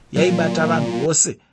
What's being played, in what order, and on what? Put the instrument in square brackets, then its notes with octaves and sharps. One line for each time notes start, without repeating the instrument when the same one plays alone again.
[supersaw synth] A#2 [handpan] F#3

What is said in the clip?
yaibata vanhu vose